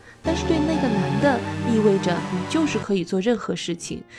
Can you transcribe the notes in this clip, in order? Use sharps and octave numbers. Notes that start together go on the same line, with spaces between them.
D#2 C#3 F#3 A5
G#5
G2 D#3 G3 A5
A5
G2 D3 F#3 B5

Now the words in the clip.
但是对那个男的意味着你就是可以做任何事情，